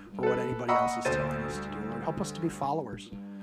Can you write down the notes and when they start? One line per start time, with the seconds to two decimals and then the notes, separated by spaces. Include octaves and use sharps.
0.23 A4 B4
0.68 D#5 F#5 A#5 B5 C#6 E6
1.05 D2 C5 G6 A6 D#7